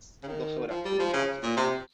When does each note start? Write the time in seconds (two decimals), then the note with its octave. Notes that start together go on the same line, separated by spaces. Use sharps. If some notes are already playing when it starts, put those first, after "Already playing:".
0.23 C#3
0.28 D#3
0.70 F3
0.85 G3
0.99 F3
1.14 C#3
1.43 A#2
1.57 C3